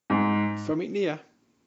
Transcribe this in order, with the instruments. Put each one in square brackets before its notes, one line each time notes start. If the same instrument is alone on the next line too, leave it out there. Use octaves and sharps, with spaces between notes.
[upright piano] G#2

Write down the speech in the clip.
Formentlig ja.